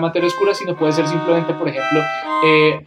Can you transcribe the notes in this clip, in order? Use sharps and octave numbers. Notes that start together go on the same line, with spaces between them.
C5
D#4 F#4
E5 G5
D#4 C6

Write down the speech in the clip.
materia oscura, sino puede ser simplemente, por ejemplo, eh,